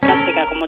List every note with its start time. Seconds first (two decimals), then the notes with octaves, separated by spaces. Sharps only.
0.03 C#4
0.08 A4
0.14 A#4